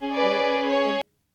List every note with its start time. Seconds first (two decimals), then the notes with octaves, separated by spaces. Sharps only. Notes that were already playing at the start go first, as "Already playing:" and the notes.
Already playing: C#4 G#4
0.14 B4 D5
0.68 C#5